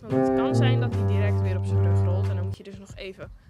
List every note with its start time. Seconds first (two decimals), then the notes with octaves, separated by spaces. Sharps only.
0.11 C3
0.51 A#2
0.89 G2
1.68 G2